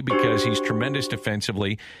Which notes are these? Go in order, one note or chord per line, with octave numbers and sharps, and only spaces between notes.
D4 F#4 G4 C5 C#6